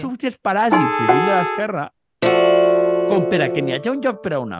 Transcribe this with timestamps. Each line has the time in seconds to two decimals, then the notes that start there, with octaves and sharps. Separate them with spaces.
0.72 D#4 G#4 A4 G#5 C6
1.09 F#4 F#5
2.22 F3 A3 F#4 D5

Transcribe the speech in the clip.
suficients paràsits vivint de l'esquerra com per a que n'hi hagi un lloc per a una